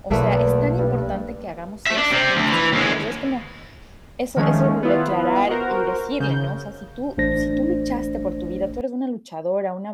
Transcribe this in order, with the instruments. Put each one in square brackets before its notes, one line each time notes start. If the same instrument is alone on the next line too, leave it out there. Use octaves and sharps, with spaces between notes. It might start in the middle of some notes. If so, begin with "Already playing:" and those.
[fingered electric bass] B1 B2 F#3 [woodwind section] E2 [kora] A3 A#3 B4
[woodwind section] G2
[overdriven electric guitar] A3 E5
D4
C3 C4
D2
E3
D#2 G#3
[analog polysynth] D#3 F3 G#3 A3 C#4
B3 E4 F4
F#4 A#4 C5
C#3 G6
[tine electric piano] A1 A3 D4 C5 A#6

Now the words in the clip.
O sea, es tan importante que hagamos eso con nuestros hijos. Es como eso, eso de declarar y decirle, ¿no? O sea, si tú, si tú luchaste por tu vida, tú eres una luchadora, una